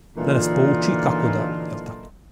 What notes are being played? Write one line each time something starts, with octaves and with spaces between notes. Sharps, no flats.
A#2 D3 E3 F#3 D#4 F4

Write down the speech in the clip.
da nas pouči kako da, je tako?